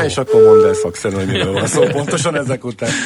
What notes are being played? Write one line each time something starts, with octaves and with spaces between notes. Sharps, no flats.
A4
B4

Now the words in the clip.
Na és akkor mondd el szakszerűen, hogy miről van szó pontosan ezek után.